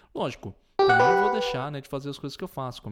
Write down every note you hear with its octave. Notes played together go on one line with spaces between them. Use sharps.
G4
F#5
B4